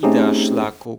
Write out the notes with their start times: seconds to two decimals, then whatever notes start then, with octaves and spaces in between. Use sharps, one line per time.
0.03 A3 C4 C#4 D#4 G4 G#4